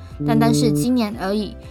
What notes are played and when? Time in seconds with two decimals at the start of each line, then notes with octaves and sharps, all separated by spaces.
0.20 D3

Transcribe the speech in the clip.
单单是今年而已，